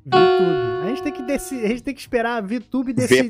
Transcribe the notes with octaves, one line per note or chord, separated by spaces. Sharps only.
F4 F#4